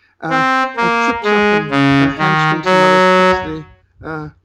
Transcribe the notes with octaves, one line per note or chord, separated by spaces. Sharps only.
C4
A#3
G#3
C#3
D#3
F#3